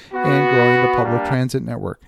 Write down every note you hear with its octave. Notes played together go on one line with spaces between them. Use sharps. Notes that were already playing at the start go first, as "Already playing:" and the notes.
B3 F#4
G3 A#3 D4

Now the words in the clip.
and growing the public transit network.